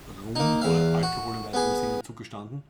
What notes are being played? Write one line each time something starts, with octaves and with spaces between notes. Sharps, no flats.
A#3 D#4
E2 E5 F5
F#4
B3 G#4